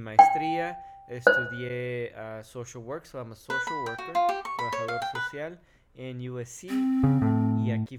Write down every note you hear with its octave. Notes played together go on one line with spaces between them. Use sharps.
G5
C5
B4
B5
G5
F#4
F4
G4
C#6
B5
C#5
F5
G5
B4
C4
C#3
A2